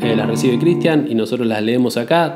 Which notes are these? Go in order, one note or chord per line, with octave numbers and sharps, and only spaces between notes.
D3 A#3 F#4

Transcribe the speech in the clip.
Eh, las recibe Cristian y nosotros las leemos acá.